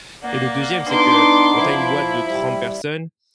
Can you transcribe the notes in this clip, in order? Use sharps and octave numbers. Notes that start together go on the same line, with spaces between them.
A#3 D5 F#5
B3 D4 D#4 C6 D6
F3 E4
G3